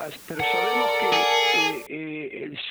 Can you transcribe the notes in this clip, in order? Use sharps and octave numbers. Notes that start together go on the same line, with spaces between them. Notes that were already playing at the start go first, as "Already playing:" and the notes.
A4 A#4 D5 F#5
G#4